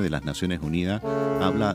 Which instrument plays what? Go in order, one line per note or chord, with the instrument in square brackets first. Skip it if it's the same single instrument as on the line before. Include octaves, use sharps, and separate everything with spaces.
[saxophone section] C#3 [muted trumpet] A3